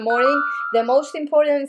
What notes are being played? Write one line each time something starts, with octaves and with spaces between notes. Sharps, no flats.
F#6
E6
D6
F6